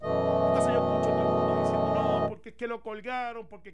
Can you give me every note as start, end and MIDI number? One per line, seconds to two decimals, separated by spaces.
0.02 2.25 42
0.02 2.25 47
0.02 2.25 52
0.02 2.25 57
0.02 2.25 75